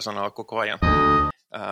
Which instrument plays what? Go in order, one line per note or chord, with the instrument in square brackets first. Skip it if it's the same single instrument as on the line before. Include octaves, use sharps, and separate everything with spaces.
[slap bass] D2 [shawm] D#5